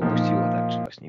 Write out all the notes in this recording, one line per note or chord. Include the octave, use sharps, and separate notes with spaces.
A#2 F3 A#3 D#4